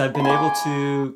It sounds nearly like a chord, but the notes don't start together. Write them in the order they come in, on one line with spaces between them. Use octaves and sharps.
B5 C6 G#5 D6